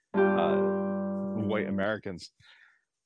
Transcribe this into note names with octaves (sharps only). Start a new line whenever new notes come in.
G2 F4 G4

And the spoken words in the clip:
uh, white Americans.